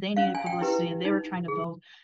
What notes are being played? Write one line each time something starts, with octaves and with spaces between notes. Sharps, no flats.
C#4 F5
G#5
G5
E4 G4 B4
D#4
G#4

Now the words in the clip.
they needed publicity and they were trying to build